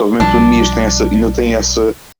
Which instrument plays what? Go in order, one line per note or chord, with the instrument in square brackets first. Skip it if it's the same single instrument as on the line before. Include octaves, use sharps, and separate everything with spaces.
[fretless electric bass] B1 F3 G3 [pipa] D4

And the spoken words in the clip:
obviamente o Nemias tem essa, ainda tem essa